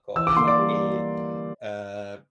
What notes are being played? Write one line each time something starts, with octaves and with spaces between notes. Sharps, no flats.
E3 E6
D6
A#3 C6
D5 D6
G3